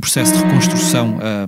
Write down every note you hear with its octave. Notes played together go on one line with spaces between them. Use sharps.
F3 F#3 D#4 E4